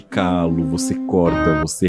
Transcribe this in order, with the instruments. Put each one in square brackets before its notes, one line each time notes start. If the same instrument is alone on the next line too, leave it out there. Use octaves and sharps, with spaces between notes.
[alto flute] C4
[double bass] D2 D#4